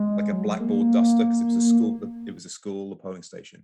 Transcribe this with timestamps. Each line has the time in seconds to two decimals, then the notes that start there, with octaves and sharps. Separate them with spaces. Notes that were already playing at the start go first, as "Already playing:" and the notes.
Already playing: G#3
0.32 F#3
0.46 G#3
0.60 A#3